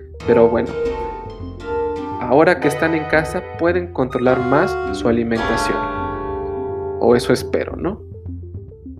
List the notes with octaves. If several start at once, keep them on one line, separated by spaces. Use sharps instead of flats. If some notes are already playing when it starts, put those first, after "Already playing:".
E3 A#3 A4 C5 D#5
G#3 B3 C4 D#4 A#4
A3 B3 C4 D#4 F#4
C6
D4 F4 A#4 E5
G3 D4 G4
A4 B4 D#5 F#5
D#6
C#4 F4 F#4 F5
G2
G2 C#3 A3 C#4 G4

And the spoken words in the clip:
pero bueno, ahora que están en casa pueden controlar más su alimentación. O eso espero, ¿no?